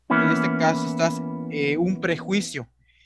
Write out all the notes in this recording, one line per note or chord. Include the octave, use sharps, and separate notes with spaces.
E3 A#3 B3 C#4 E4